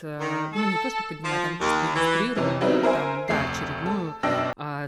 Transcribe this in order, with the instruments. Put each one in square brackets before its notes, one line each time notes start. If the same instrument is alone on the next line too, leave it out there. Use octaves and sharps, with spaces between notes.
[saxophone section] D#3
A4
F3
D#2
E3
[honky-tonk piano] F2 C3 E3 C#4
F#3 G3 B3 C4 D#4 E4
A#4 C5 E5 G#5
F1 D2 A3 C7
A4
F#2 B2 D4 G5 E6 A#6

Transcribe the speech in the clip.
э, ну, не то, что поднимает, оно просто иллюстрирует э, там, да, очередную а,